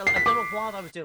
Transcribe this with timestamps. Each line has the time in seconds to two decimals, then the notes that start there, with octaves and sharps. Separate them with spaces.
0.07 C7
0.16 B6
0.26 D6